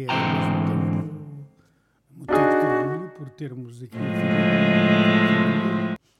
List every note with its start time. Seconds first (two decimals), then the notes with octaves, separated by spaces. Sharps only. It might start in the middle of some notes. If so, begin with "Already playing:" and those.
0.09 G#2 D3 E3 C4 G5 A#5
2.28 D4 D#4 F#4 G#4
3.96 A2 F3 G#3